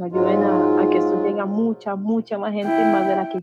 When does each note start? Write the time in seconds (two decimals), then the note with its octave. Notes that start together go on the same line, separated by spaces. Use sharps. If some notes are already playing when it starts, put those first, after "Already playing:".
0.12 G#2 F#3 G#3 F4
2.64 E4 G5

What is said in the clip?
ayuden a, que esto llegue a mucha, mucha más gente, más de la que